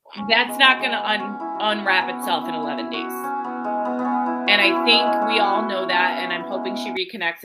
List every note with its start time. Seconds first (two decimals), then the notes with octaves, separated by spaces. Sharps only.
0.18 C#4
0.33 B3
0.48 G#3
0.64 F#3
0.79 G#3
0.99 B3
1.20 C#4
1.40 E4
1.55 F#4
1.71 E4
1.86 C#4
2.01 B3
2.22 C#4
2.42 E4
2.63 E4
2.78 E4
2.94 F#4
3.24 C#4
3.44 B3
3.64 G#3
3.85 B3
3.99 B3
4.05 C#4
4.26 E4
4.46 F#4
4.61 E4
4.76 C#4
4.92 G#3
5.07 C#4
5.22 C#4
5.38 F#4
5.53 E4
5.89 C#4
5.99 B3
6.29 C#4
6.41 B3
6.52 G#3
6.63 B3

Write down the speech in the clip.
that's not going to un- unwrap itself in 11 days. And I think we all know that. And I'm hoping she reconnects.